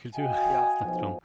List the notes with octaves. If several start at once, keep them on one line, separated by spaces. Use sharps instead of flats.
F#4 D#5 F5 G5 G#5
B1 F3